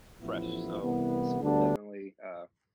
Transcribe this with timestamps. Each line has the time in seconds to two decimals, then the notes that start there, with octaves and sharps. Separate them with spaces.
0.20 A1 A2 F3 B3 E4
0.81 C2 C3 E3 B3
1.41 D2 D3 G3 B3 D4